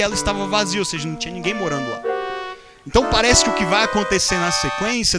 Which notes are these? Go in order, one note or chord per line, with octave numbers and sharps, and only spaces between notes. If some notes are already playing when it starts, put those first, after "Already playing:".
D3 B4
A#3 E6
F4 D5 F5
F#4 G4 A#4 C5 F#5
A3 D4 D#4 F4 A4
D4 E4 F#4 E5
B4 C5 D#5
D5 G5 A5 C#6 D#6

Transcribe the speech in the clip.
ela estava vazia, ou seja, não tinha ninguém morando lá. Então parece que o que vai acontecer na sequência